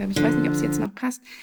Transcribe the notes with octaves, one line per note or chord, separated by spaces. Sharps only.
D3 F3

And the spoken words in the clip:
haben. Ich weiß nicht, ob es jetzt noch passt.